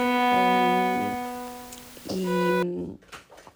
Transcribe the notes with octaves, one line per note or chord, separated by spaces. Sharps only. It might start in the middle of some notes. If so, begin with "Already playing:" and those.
Already playing: B3
B4